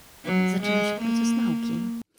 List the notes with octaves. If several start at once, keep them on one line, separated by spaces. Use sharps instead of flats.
F#3
G#3
A#3